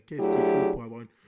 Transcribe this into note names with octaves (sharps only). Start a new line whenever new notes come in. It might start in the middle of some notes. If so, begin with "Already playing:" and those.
F#3 A3 D4 E4 G4 G#4